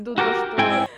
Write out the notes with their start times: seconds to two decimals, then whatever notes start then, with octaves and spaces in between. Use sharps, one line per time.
0.18 F#4 G4 A4 A#4
0.58 G#2 C4 E4 G5 G#5